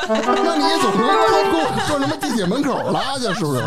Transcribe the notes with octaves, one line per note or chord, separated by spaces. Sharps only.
A3
B3 G4
E4 G4
F#4
F#4 A4
G4
A4
G4